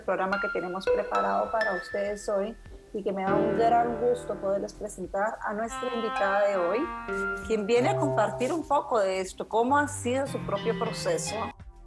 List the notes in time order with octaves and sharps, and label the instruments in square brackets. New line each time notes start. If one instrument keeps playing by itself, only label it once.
[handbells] F6
B4
E6
A6
[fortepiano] D#2 F3 G3
[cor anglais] C4
[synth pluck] G5 G#5
[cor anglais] A#3
[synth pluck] G3 [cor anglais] F5
[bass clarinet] C3
[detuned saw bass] G2
[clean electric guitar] C3 F3 [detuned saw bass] D#3
[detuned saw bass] F3 [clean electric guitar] G4 B5
[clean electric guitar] D#3 C5
[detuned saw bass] F#2 [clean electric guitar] G#4 F5 G#5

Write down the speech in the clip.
programa que tenemos preparado para ustedes hoy y que me da un gran gusto poderles presentar a nuestra invitada de hoy, quien viene a compartir un poco de esto, cómo ha sido su propio proceso